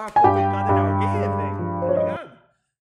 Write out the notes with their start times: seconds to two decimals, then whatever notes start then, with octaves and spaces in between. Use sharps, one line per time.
0.16 G#5
0.24 G2 G4 G5
0.69 G2
1.14 G#3
1.59 F3
1.82 C5
1.89 C#5
1.97 D#5